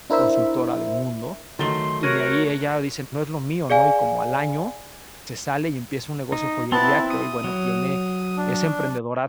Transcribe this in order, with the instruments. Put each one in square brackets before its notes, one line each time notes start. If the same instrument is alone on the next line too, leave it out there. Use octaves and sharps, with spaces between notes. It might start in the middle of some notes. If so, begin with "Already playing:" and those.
[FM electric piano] D4 E4 A#4 C5 E5
[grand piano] D#3 A6 G7 [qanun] F#3 A3 [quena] C6
[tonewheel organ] F#4 A#4 [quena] C#5 [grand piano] G#6 D#7
[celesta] G#4 D5 F5 G#5
[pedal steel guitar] D#4
[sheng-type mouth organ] B3 A5 [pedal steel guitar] C4 E4
[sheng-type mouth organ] D#6
[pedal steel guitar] F#3
[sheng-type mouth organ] D4